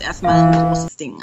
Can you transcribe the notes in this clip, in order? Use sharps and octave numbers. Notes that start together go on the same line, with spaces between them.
E3 F5